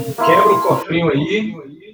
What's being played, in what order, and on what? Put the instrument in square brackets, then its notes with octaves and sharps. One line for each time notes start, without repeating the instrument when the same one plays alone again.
[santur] A#3 E4 C6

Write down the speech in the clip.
quebra o cofrinho aí.